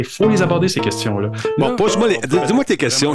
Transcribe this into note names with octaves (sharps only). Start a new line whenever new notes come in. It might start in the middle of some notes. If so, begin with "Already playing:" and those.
A2 D3 A#3 C4 A4 D#5
A2 E4 A#4 E5 F5
A4
F4 A4 A#4 C#5 D5
G4 A4 D#5 F5 F#5 A5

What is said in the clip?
Il faut les aborder, ces questions-là. Bon, pose-moi dis-moi tes questions.